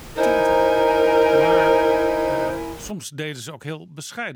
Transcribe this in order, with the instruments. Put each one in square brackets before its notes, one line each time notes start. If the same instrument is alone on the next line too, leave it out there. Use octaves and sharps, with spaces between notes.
[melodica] D#4 [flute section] E4 G#5 [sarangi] A#4 [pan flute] C5